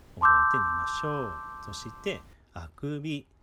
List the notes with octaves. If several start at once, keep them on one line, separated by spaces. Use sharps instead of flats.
A5 C6 D6 E6 G6